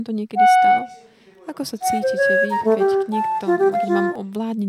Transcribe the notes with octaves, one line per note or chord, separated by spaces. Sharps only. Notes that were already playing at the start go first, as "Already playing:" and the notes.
F#5
F#5
C5
C#5
A#5
A3
G4
A5
F4
G4
F5
F4